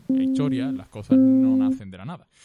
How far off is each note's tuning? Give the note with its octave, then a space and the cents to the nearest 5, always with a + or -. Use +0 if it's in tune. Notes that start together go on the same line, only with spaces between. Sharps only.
C4 +15
C4 +5